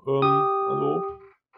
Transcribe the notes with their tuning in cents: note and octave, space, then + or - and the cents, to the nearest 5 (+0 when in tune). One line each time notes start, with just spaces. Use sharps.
G4 +0 D#6 -10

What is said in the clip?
Ähm, also